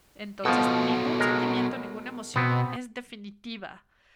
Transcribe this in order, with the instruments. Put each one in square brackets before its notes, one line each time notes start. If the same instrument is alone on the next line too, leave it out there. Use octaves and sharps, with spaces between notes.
[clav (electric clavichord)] B2 F3 [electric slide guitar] B3 F#4 A4
[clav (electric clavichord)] G#3 A#4
[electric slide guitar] B2 [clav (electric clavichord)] B3 C4